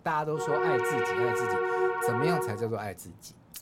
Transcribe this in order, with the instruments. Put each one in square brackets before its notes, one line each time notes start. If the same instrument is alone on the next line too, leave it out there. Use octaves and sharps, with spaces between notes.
[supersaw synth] F#4 A#4